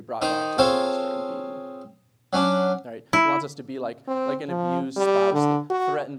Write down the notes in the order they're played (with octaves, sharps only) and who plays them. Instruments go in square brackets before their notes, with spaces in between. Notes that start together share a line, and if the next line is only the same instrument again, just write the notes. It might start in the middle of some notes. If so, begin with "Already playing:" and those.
[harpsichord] D#3 D#4 C5
C4 F4 G#4 A4 C5 C#5
F#3 C#4 D4
[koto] E4
[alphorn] C4
F3
G3
D3
F#4